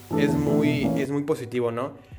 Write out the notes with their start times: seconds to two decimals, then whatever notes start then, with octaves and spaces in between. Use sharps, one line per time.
0.10 E3 A3 D4 A4
0.28 E2
0.46 E3 A3 D4 A4
0.64 F1
0.83 E3 A#3 C#4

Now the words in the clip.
es muy, es muy positivo, ¿no?